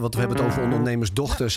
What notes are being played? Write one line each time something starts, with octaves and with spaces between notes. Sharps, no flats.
G3
C#3
B1
D3